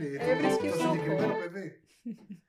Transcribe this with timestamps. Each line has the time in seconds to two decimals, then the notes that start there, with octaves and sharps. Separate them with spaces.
0.21 E2 A4
0.40 D3 G3 C4 G4
0.60 G2 B4
0.80 F#3 B3 E4
0.99 D2 A4
1.18 C3 E3 G3 B3